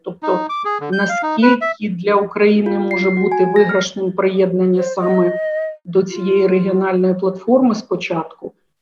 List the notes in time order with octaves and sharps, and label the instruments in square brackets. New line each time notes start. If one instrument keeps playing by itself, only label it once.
[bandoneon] D#4
D6
G#4
D3
G6
F5
D#4
B4
E5
[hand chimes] F4
C7
F#4
G#5
A#6
F6
[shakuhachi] C5
D#5
F4